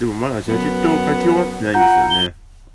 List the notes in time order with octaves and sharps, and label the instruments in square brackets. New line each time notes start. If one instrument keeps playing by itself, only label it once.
[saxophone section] F#2 B3
[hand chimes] F4 A#5 G6 [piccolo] F#5
[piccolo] G7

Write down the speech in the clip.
でもまだジャケットを書き終わってないんですよね。